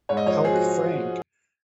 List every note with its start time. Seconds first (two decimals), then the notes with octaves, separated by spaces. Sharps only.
0.09 G#2 C#5
0.17 D#5
0.26 F3 C#5
0.44 F3 G#4
0.53 F#4